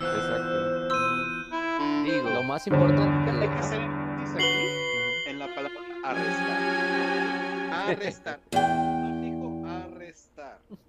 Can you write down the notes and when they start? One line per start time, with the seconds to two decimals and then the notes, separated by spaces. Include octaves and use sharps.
0.01 E3 B3 F4 C5 E6 F#6
0.90 C6 E6 G6 D#7
1.51 E4
1.78 D3
2.08 C5
2.26 G5
2.70 E2 G2 D3 C#5
4.39 F#4 B4 C7 F#7 G7
5.42 F4
6.12 F3 F#3 C#4 F#4 G4 G#5
8.52 E2 G5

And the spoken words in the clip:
Exacto. Digo. Lo más importante... Hay que, hay que ajá. hacer énfasis aquí en la palabra arrestar, ¿ok? Arrestar. Dijo arrestar.